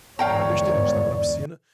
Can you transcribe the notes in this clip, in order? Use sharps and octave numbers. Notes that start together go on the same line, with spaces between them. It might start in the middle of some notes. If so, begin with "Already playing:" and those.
G1 E2 G#2 C#5 D5 F5 G5 A#5